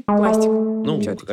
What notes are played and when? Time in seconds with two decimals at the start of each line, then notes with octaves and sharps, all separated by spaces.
0.08 G#3
0.25 A3
0.92 G#3